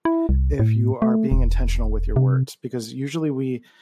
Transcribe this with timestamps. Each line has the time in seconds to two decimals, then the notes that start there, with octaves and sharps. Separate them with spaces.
0.05 E4
0.29 C2
0.59 A2
1.02 A3
1.32 E1
2.16 C3